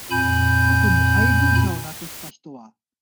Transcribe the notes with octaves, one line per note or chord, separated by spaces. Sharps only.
F2 A#2 G#5 B5 G6